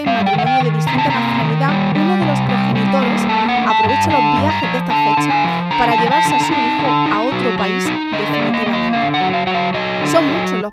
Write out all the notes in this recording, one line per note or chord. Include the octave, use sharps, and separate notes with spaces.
G3 F5
G5
D#3
F#5
G5
D#3
C3 A#5
A5
A#3 A#5
D#3
G3
G3
C3
G3
G3
A#3
A3 A5
F#5
A3
A5
G2
A5
D3 A5
G2
A#5
F3
D3 A5
D3
G#5
F3
D3 A#5
A5
F3
G#5
A5
D3
A5
A#5
D#4 A5
D3
D#4
F#3
F#3
D#4
D3 D#5
D5
A#3
D#5
A#3
D#5
D3 F5
F#5
F#3
F5
F#3 F#5
F5
F#3 D#5
D3
D#5
F#3